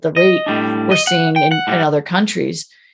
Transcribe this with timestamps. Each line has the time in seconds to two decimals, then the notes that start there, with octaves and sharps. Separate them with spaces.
0.16 D#5
0.46 A2 G3 D4
0.91 D#5
1.07 F#5
1.36 G5
1.51 F#5
1.67 A2 G3